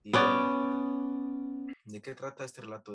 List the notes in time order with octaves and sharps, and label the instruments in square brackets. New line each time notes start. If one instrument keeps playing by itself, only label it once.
[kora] B3 C#4 D5